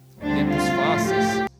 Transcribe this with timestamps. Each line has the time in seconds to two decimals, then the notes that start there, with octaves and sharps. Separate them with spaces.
0.20 D2 D3 G3 C4 D4
0.49 F4
0.77 A2 F3 A3
1.06 G4